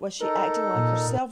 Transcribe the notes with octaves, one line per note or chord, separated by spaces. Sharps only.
D#4 A4 A#4
A#2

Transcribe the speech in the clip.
Was she acting like herself?